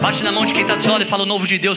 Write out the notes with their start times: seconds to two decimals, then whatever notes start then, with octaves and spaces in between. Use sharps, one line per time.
0.01 D3 E3 C4
0.24 E4 G4
0.39 D#2 C#4 E5 G#5 A#5
0.54 A#2 G3 C4 D#4 C#5 B5
0.69 D#2 D3 E4 G#4
0.84 A3 C4 A#4 B4 E5